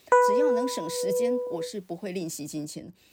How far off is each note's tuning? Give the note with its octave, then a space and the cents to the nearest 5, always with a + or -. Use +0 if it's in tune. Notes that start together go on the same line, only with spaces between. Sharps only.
B4 +0